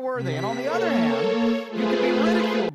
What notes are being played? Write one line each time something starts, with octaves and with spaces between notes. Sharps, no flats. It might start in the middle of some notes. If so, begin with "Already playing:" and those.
C3 B6
A#3 A4 C#5
A3 F4 G#4 B4 C5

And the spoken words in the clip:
worthy. And on the other hand, you could be ridiculed